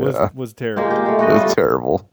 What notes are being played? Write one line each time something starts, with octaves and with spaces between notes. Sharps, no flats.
G#3 A#3 F4 G4
G4
G#3 A3
A3 B3 F#4 D#5
G3 F4 A4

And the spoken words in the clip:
was was terrible. It was terrible.